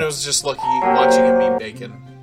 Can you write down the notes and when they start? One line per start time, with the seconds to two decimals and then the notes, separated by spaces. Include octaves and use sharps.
0.59 A5 A#5
0.81 F#3 A#3 G4
0.98 C5